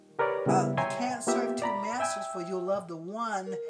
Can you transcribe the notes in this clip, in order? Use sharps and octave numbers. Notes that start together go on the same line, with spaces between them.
G4 A#4 B4 C#5 D5
C#3 G3 B3 E4
C#5 E5 G5 G#5 A#5 C6
A#3 B3 F4 G4 E5
D5 A#5 B5
E5 G5 G#5 E6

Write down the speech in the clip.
uh, you can't serve two masters for you'll love the one